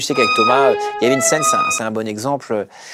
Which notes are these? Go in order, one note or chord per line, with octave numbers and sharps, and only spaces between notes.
D#6
G#4
E5
D#6